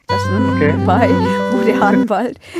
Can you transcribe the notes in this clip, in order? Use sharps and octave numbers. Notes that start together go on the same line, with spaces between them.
G2 B4
G2 C5
C4 B4
F#3 C5
G2 B4
G4
G2 A4
C4 B4
F#3
A4
G3 B4
D5
G4
C4
G3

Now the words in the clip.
Das ist noch nicht Okay. vorbei, wo der Anwalt